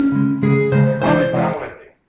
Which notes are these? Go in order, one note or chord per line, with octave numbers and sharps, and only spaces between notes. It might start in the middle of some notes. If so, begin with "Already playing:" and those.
Already playing: C#4
C#3 G#3
C#3 G#3 G#4
C#3 G#3 C5
C3 E3 G#3 C5
C3 E3 G#3